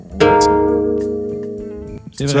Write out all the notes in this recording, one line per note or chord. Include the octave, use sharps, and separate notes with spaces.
G#2 A#3